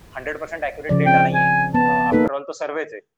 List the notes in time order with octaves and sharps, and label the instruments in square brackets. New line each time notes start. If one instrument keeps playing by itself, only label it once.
[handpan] C#3 F3 D5
[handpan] C4 [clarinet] G5
[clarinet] G#5
[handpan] B3 [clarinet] A5
[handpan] A#3 D#4 A4 [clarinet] B4